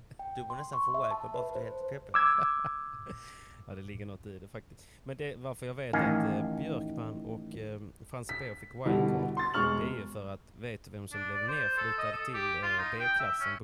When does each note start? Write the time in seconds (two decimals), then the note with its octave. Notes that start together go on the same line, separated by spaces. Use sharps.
0.19 G5
0.50 C6
0.73 C#6
0.94 E5
1.11 A5
1.34 B4
1.55 C5
2.14 D6 E6 G#6
5.93 A1 D#3 F5 G#5
8.29 B6
8.85 B2 D3 G3 E4
9.37 C6 A6
9.54 E1 G#3 C#6 F6 F#7
11.12 D4
11.34 D5
11.48 C5
11.77 A4
11.98 D#5
12.12 A4
12.34 G4
12.63 F4
12.79 D#4
12.99 G5
13.20 E5
13.40 C#4